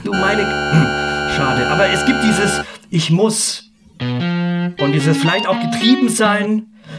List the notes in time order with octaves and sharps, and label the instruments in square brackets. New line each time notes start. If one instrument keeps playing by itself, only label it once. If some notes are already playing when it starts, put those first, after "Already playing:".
[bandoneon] D2 G5 F6 F#6
[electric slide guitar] B2
F3
G4
C#4
A#5
A#3
F#4
G3